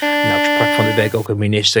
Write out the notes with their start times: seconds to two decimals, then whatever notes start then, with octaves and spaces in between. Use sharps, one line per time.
0.02 D4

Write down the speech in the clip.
Nou, ik sprak van de week ook een minister.